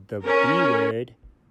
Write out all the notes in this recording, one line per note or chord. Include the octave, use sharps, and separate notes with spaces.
C#4 A#4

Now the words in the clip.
the B word.